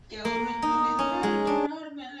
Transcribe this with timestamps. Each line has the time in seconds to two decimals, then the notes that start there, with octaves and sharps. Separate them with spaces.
0.25 A#3
0.62 D#4
0.99 C#4
1.23 G#3
1.47 D4